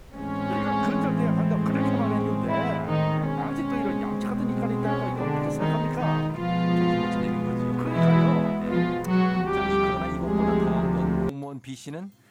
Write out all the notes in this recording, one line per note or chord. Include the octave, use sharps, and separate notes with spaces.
A2 E3 G#3 C4 C#4
C#4
E3 E4
D#3 D#4
B2 G#3 C4 C#4
C#4
D3 D4
D#3 D#4
D#3 D#4
B2 F3 G#3 B3 F4
E3 E4
F3 F4
F#3 F#4
D2 C3 F3 G3 G4
G#3 G#4